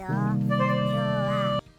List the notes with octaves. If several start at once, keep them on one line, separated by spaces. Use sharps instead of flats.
C3 D#3 G3 A#3
D5
C5
D5